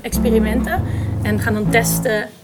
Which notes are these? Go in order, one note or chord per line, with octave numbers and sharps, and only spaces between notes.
C2 F#3 G#3 A3
E2 G#2 C3
A1 E3 F3 C#4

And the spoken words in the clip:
experimenten en gaan dan testen,